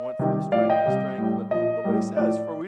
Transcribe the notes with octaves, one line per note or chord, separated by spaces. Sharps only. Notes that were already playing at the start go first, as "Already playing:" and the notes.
Already playing: D#5
C3 D#3 G3
A2 F3 D5 F5
D#5 G5
C3 G3
A2 G3
A#2 F3 D#5
A2 G3
A2 F3 D5